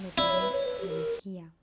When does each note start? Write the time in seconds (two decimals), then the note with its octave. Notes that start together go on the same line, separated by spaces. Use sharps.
0.18 E4 D5
0.30 C#5
0.41 B4
0.54 C#5
0.66 B4
0.81 G4
0.89 A#4